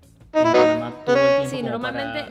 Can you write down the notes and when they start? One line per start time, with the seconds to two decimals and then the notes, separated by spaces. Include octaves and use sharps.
0.35 D#4
0.44 E4
0.54 F#3 B3 D#4
1.08 B3
1.15 C#4